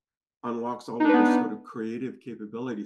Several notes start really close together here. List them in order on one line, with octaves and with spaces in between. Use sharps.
D#4 D4 B4 B3